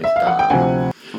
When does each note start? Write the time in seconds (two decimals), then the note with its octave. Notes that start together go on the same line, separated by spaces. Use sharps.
0.04 E5
0.16 F5
0.27 F#5
0.39 G5
0.50 D2 C3 F3 F#5 G#5